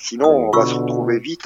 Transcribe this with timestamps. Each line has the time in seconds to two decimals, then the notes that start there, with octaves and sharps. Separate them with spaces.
0.24 E2 D#6
0.53 B2 D3 F4 C#6 E6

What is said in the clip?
Sinon, on va se retrouver vite.